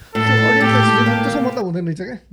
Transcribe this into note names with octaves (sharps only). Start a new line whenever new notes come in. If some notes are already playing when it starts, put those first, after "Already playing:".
A2 A4
A2
A2 G4
A2
A#3